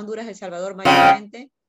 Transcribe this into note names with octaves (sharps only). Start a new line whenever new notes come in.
F2 C#3 F4 G5